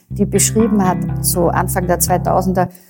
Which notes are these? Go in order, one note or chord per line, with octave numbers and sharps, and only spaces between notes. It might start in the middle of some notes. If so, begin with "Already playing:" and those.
C2
C3
C2
E3
C2
C3
C2
E3
C2
C3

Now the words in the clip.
die beschrieben hat, so Anfang der 2000er,